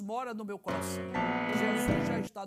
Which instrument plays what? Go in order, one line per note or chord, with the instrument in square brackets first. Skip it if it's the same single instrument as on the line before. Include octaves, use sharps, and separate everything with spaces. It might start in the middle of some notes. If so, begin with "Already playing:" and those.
[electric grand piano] F#2 [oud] F#3 C4
[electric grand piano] A#1 A5 B6 [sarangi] B3
[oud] G#3 A3
[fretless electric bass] G2 C#3 E3 [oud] G3 F5